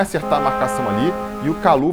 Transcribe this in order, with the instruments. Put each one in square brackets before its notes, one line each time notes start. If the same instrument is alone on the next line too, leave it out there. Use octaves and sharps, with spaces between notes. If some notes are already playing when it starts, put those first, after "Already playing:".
[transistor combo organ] G#3 [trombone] C4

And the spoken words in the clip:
acertar a marcação ali e o Calu